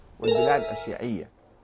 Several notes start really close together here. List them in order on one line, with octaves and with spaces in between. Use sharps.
A4 A#4 G#5 E5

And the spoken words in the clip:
والبلاد الشيعية.